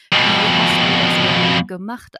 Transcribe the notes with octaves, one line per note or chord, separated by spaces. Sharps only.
F2 B2